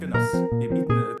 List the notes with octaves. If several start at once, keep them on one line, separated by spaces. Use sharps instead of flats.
A#2 A#4
F3 C4
A#2
F3 C4
A#2 G#4